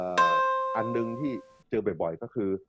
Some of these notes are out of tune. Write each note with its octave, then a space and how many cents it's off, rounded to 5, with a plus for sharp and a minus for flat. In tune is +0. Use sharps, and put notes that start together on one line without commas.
C5 +10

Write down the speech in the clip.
อืมเอ่ออันหนึงที่เจอบ่อยๆ ก็คือ